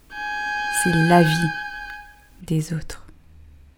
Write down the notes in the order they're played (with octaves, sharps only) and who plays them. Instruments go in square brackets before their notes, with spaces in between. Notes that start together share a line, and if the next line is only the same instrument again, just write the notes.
[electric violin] G#5 G6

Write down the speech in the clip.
c'est l'avis des autres.